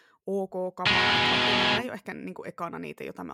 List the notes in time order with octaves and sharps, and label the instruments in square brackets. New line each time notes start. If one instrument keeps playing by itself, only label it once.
[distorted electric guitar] B2 G#3